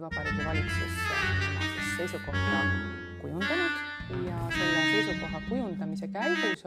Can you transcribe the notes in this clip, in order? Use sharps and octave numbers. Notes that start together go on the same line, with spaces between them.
F2 A#4
A4
G2
E4
F#2
F4
F2 E4
A4
G#4
G4
F#2 F#4
G4
D#4
G2 D4
F2
F#2 C#4
G#2
G2
F#2
F2
C#4
D4
A#2
C3
A#2
B2
E4
C#3 D#4
F#3
G3
G3
E4
D#4